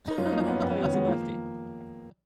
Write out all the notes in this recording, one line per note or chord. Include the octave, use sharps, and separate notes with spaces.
D#4
F#2 C#4 F4
D#4
A#3 C#4
F3
B3
C#4
F2 B3
C#4
B3
D#3 C#4
G#3 B3
F3 A#3